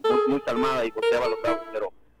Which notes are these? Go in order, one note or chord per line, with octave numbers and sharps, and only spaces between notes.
A4
G#4
A4
A#4
A4
E4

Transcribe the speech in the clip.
muy, muy calmada y volteaba a los lados, pero